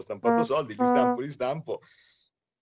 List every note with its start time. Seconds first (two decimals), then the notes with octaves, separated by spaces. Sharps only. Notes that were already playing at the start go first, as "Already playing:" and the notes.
0.25 A#3
0.80 B3